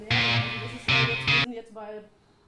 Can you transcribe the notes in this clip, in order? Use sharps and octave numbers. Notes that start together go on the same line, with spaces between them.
A#2
C3
C#3